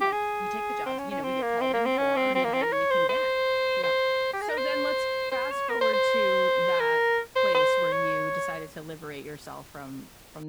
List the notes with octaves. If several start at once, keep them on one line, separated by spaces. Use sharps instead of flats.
G4
G#4
C4
C#4
C#4
C4
A#3
C4
A#3
C4
C#4
C4
C4
A#3
C4
A#4
C#5
C5
C5
C5
G4
G#4
A#4
C5
C5
C#5
A#4
C5
C5
A#4
C5
C5
C#5